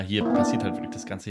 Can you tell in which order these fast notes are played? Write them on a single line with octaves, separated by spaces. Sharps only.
A#3 E4 B3 D4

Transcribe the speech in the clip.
hier passiert halt wirklich das ganze